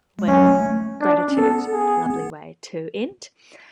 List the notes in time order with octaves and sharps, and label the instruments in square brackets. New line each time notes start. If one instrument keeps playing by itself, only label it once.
[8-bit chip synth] G#3
[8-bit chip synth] F#3 [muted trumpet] C#4
[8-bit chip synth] A3
[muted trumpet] D4
[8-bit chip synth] C#4
[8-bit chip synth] B3 [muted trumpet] A4
[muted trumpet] G#4
[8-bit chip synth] B3